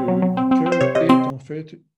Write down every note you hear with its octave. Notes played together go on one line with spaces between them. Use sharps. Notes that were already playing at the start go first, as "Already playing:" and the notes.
Already playing: C2 C4 C#5
F#3
F#3
C4
C4
C4
C5
C3 C#5
C3 D#5
C4 C6